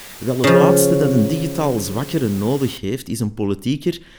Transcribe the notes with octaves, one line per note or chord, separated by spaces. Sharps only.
C#3 F3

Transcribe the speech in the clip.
Wel, het laatste dat een digitaal zwakkere nodig heeft, is een politieker